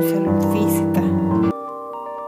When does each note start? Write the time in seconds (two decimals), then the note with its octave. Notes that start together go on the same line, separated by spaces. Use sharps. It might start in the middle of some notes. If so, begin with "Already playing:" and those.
Already playing: E3 B4
0.26 G2
0.61 E3
0.96 F#2
1.31 A2